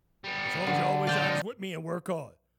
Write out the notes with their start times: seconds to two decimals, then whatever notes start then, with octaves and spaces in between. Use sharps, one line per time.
0.24 G3 B3
0.67 D3
1.07 F4 C5 D5 G5
1.22 C#2 D#4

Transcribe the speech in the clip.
as long as you're always honest with me and work hard.